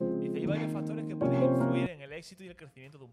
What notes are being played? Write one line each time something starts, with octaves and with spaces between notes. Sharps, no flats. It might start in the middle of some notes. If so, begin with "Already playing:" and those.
Already playing: C#3 F3 G#3 C4 C5
D#3 A#3
C3 F3 A#3 C#4 C#5
C4 C5
A#3 A#4